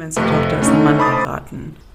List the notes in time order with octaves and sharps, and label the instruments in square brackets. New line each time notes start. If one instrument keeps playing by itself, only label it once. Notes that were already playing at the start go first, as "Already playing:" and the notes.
[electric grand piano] F2 C3 A3 B4
D3 A3 C#4 D#4
C5 A5 B5 D6 D#6 A6